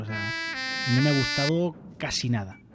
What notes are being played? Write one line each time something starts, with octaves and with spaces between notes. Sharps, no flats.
E4
C4
D4